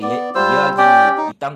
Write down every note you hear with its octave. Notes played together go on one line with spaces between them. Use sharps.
B3 D5
G3 F4 C5 E6
C#4 G4 D5 G5
D#4